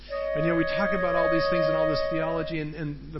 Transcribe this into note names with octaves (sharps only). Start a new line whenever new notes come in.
C#5 D#5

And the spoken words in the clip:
and know, we talk about all these things and all this theology, and, and the